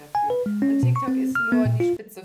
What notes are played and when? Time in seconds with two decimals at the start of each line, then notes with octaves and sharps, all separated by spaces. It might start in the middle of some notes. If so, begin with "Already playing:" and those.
0.15 G#5
0.30 B4
0.46 G#3
0.62 C#4
0.83 B2
0.96 C#6
1.08 C4
1.35 F6
1.52 B3
1.65 A#2
1.80 F4